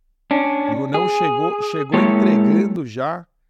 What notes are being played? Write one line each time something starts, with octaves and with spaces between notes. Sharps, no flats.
C#4 D4
G#4
G#3 A#3 E4 G4 A4 C#5